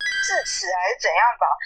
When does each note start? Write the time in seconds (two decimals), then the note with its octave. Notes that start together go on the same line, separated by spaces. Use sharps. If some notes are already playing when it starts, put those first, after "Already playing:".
0.01 G#6
0.06 B6
0.12 G6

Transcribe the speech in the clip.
智齿还是怎样吧？